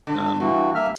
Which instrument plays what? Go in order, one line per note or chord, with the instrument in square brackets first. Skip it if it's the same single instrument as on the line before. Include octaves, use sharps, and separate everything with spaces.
[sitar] D3
[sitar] G2 [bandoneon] E3 F#4
[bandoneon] A#3 E5 F6